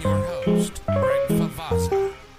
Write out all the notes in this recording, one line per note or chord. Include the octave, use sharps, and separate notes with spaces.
G2 C5
F3 G#3
G2 E5
C#5
C5
C#5
E3 G#3
F2 A#4
G4